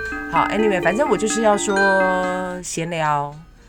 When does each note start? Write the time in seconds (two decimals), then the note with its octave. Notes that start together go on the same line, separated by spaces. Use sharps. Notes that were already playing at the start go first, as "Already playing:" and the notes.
Already playing: A4 G6
0.12 D4
0.36 D4
0.59 F4
0.83 A4
1.06 D4
1.30 D4
1.53 F4
1.70 F6
1.76 A4 G6
2.00 D4
2.24 D4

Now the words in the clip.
好，anyway，反正我就是要说闲聊，